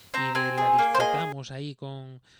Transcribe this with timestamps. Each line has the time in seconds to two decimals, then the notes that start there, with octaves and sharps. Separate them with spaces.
0.14 C4 A#5
0.35 C4 G#5
0.58 G#4
0.78 A#3
0.95 C5
1.00 G#4 D#5